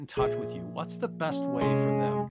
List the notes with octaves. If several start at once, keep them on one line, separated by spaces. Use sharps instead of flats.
A#2 F3 G#4 E5
C#4
C3 G#3